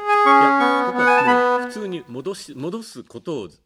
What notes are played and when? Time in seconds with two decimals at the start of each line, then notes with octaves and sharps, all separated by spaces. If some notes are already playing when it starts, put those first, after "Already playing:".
Already playing: G#4
0.09 G#5
0.26 C#4 C#6
0.60 B3 C#6
0.94 B3 F#5
1.07 G#5
1.17 A5
1.27 B3 B5